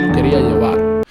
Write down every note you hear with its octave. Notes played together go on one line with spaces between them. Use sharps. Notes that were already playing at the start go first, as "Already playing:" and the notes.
Already playing: D3 A6
E2
A3
A3
A3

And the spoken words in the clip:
no quería llevar.